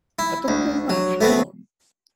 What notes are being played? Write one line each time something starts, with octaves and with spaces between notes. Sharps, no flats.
E4
D2
F#3
A3 B3 C4